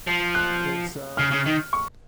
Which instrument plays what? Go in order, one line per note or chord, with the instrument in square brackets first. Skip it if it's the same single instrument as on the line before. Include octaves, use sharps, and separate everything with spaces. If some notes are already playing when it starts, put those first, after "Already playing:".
[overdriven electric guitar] F3
[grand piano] F#6
[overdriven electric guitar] C#3 [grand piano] F6
[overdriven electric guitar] C#3
D#3
[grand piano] C#6